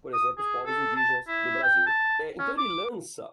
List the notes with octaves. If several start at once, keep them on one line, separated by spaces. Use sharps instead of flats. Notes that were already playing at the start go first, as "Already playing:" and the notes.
D#6
G#4
A4
A5
E4
G5
A5
C#4
D6